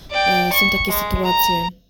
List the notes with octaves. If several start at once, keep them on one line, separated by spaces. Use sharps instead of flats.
D5 G5
C#6
G#3
A#5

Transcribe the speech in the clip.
e, są takie sytuacje.